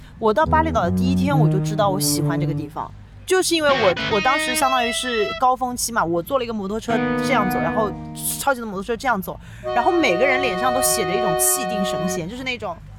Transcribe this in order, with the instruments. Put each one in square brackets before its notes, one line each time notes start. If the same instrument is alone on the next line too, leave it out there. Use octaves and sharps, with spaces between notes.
[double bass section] E2
F#2
D#3
D3
[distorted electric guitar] C4 F#4
A3 B4
D#4
E5
[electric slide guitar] D#3 A#3 [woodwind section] B3
[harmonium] F#4 D#5